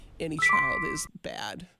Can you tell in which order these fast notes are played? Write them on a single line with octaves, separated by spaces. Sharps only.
E6 B6 D7 D6 C6